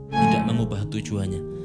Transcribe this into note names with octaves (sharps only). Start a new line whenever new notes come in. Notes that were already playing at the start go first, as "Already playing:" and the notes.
G#2 F3 A3 G#5